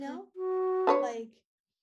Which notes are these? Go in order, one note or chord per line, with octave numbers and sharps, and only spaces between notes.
F#4
D4 B4 C#5